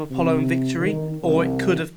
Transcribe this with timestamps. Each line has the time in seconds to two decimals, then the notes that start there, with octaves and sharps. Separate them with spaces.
0.10 C3
0.80 D#3
1.23 C2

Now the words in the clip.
Apollo and victory, or it could have